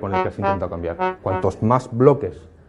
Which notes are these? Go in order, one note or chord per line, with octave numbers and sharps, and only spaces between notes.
F#3
G3
F#3
F#3